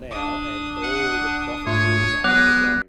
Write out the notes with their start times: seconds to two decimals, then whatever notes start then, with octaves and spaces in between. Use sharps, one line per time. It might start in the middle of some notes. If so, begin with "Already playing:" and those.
0.11 D4 D#6
0.83 F#5
1.67 G#2 A3 F4 C#5
2.24 F#3 G#3 B3 D6 D#6 F#6 F7